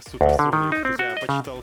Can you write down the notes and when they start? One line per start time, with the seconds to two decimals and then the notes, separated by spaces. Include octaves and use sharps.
0.21 D2
0.39 D3
0.53 D#3
0.72 D#4
0.85 C4
0.99 F#4
1.17 D#5
1.29 C#3